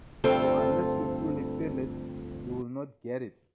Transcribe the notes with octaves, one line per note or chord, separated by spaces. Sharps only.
D2 G2 C4 F4 A4